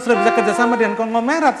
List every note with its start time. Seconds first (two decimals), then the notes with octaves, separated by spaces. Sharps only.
0.11 F4 G4
0.59 A#4